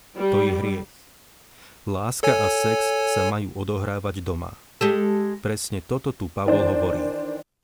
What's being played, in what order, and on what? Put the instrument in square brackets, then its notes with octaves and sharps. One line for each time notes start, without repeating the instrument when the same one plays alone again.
[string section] G3
[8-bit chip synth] A4 C#5 G#5
[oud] G#3 G4 A4
[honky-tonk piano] D#3 E3 D4 C5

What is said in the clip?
To je hriech. Láska a sex sa majú odohrávať doma. Presne toto tu Pavol hovorí.